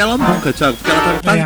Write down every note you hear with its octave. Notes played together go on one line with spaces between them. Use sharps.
D#3 F#3 A3 C4 D#4
G#6
D4 D#4 F#4 G4 A4 A#4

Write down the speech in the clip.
ela nunca, Thiago, porque ela tava quase É.